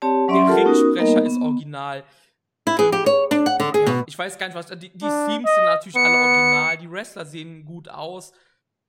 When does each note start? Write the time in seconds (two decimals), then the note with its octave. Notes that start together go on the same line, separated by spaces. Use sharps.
0.02 C4 G4 C#5 D5 A5
0.28 F#3 C#4 D5 E5 C6
0.48 F4 G4 A4 A#4 F#5 A5
0.64 B3 C#4 D#4 F#4 A#4 D#6
0.99 G3 A#3 B3 D#4 A#4 D#5
1.26 B3
2.67 E4
2.79 G#4
2.92 G4
3.06 C#5
3.31 D4
3.46 F#5
3.60 D3
3.74 G#4
3.87 B2
5.03 D4
5.45 D#5
5.96 B3 C#7